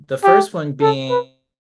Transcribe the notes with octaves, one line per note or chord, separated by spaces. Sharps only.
G4
A4
B4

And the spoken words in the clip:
the first one being